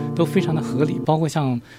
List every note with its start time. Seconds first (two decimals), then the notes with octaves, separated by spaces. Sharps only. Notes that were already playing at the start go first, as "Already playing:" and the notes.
Already playing: A#2 D3
0.39 F3
0.48 A#2 D3
0.71 C3 F3